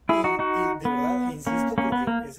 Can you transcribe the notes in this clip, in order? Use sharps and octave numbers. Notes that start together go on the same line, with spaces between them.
E4 G#4
D#4 F#4
D#4 F#4
B3
A#3 C#4
A#3 C#4
B3
A#3